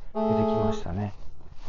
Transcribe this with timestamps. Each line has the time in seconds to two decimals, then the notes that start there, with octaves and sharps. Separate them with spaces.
0.15 A3 G#4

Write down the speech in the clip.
出てきましたね。